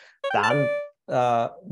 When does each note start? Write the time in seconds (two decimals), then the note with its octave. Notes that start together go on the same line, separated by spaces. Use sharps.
0.24 C#5
0.30 G5
0.37 G#4
0.43 A5
0.50 D5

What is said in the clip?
Dann äh,